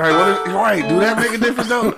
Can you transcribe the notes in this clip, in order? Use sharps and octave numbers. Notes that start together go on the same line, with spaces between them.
G4 A4 A#4 E5 F#5 D6 E6
A3 C#4